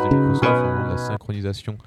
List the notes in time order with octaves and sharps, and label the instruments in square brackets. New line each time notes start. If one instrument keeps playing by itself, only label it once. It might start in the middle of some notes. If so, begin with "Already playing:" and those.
Already playing: [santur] F#3 D#4 B4
[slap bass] C#3
[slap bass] B2 [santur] C#4 B4 D#5